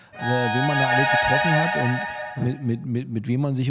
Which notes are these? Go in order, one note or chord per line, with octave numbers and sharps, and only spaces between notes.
D#5 F#5 G#5 A#5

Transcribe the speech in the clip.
äh, wen man da alle getroffen hat und mit, mit, mit, mit wem man sich